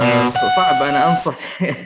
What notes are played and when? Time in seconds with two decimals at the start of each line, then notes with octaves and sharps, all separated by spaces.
0.01 B2
0.36 F#5